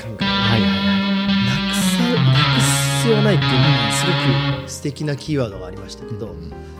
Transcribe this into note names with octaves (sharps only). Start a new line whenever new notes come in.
G3
G3
F#3
F3
C3
D3
C#3
C3
C#3
C#3
C3
C#3